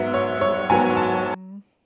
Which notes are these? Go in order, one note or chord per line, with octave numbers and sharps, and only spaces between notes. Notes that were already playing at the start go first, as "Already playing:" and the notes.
Already playing: G#2 F#3 B3 E5
C#5
C#5
G#2 F#3 B3 G#5
A5